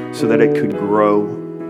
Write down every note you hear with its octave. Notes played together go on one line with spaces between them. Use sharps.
D3